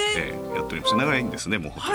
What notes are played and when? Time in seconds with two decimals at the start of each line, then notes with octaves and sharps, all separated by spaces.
0.15 E3 G3 C4
0.49 A#4
0.83 A#2 A3 C4 C5